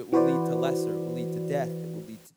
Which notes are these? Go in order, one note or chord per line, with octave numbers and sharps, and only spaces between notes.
E3 F#4 B4 C5 D5